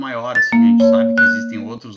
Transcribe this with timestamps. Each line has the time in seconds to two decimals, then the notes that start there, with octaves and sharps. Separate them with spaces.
0.35 A6
0.53 A#3
0.80 C#5
1.18 F#6